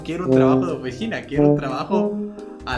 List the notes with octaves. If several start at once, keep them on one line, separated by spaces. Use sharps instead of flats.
C3
D3
G#3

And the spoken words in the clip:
quiero un trabajo de oficina, quiero un trabajo a